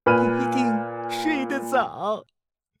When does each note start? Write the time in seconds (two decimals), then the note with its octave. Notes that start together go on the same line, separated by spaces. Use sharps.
0.06 A#2 B4 G#5 F6 D#7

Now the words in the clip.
一定睡得早。